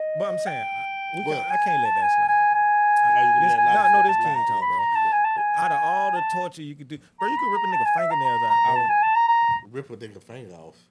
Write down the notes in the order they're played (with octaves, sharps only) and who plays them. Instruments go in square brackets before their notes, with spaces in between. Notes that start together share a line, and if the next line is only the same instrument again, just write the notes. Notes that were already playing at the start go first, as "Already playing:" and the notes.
Already playing: [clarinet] D#5
G5
G#5
G#5
A5
G#5
G#5
G#5
G#5
G#5
A5
A#5
B5
A#5
A5
G#5
A5
G#5
A5
A#5
B5
A#5
A5
G#5
E5
A#5
A#5
A#5
A5
G#5
A5
A#5
A#5